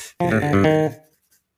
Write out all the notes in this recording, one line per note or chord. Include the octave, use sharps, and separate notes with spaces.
F3
A2
D3
G2
D#3